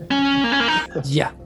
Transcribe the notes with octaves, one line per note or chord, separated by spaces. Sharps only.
C#4
A#3
C#4
A#3
D#4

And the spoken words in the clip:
Ya.